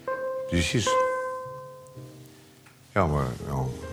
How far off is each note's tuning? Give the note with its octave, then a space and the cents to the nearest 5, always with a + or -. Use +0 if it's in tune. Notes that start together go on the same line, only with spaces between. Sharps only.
C5 +0
C5 -30